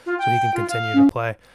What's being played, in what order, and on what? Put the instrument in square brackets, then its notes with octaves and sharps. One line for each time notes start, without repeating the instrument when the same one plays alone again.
[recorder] F4
G5
F4
F5
[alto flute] C#4